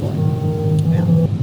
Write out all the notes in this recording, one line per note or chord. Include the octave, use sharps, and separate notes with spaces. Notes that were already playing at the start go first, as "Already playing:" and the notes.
D#3
E3
F3
E3